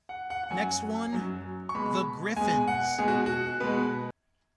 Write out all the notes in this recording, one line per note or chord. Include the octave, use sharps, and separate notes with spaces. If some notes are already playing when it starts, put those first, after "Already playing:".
F#5
F#5
F#5
F#2 F#3 G#5
F#2 F#3
C#6
B2 G#3 B5
B2 G#3 G#5
F#5
B2 G#3 G#4
F#4
F#4
B2 G#3 B4